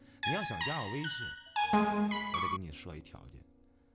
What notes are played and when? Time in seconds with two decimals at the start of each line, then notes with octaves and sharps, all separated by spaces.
0.23 G#5
0.61 A#5
1.04 F#6
1.56 G#5
1.73 G#3
2.11 B5
2.34 C#6